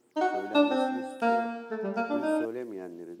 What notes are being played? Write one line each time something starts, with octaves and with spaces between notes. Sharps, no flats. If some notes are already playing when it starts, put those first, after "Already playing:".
D#4
F#4
D4
C4
A#3
A3
G3
A#3
D4
D#4